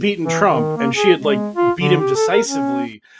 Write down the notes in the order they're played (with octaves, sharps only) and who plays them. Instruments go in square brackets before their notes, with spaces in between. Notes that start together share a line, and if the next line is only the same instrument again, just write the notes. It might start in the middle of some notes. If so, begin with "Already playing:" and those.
[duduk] E3
D#3
A#3
G#4
G#3
F4
D3
G4
A4
A#4
C#4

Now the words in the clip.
beaten Trump and she had like beat him decisively,